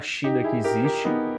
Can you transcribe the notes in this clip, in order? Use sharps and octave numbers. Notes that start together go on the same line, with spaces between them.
D#4 G4
E4 G#4
G4 A#4
G4 A#4
B3 D#4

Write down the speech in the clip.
China que existe